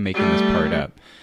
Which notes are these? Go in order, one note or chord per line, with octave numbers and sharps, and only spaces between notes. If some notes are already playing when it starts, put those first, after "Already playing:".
G3 A3